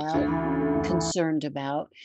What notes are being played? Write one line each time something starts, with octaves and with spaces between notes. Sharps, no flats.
D2
E3
C#3
A3
D2
E3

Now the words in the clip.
about, concerned about.